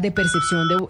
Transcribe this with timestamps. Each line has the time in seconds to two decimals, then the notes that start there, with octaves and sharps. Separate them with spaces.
0.17 F#6
0.34 E6
0.52 F#6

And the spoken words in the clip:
de percepción de,